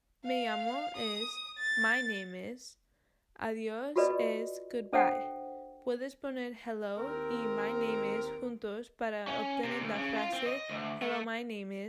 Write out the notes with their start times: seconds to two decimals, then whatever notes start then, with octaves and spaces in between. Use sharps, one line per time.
0.24 F5
0.97 D#6
1.57 A6
3.96 F4 F#4 A4 B4 D5 D#5
4.93 D4 A4 C5 E5 F#5 G5
6.98 D#2 C4 A#4
9.27 C#4
9.64 C3
9.81 D2
9.95 C#3
10.16 F4
10.33 C4
10.46 D#5
10.70 D2
11.02 A3